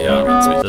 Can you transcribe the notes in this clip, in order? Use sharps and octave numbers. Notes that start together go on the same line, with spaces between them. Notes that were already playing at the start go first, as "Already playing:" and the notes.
Already playing: C#2 C#3
G#3
B3
C#3